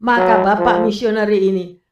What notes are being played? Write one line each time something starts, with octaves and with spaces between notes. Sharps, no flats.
F#3
F3